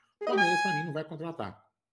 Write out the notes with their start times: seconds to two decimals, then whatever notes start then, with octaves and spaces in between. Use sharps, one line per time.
0.21 G#4
0.26 D#5
0.32 G4
0.37 G#5